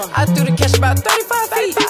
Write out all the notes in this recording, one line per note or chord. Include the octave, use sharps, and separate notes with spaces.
G#2
F3
E3
E3
F#2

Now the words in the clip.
I threw the cash about 35 feet.